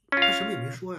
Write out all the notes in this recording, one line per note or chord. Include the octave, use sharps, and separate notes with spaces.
C#4 F4 F5